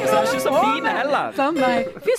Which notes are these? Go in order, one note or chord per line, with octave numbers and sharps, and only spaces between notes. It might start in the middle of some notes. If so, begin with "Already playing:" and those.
Already playing: C3 F#3 C4 D#4
E5
C#5
C#5
C5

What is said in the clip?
Og så er det ikke så fine heller. Sånn. Fy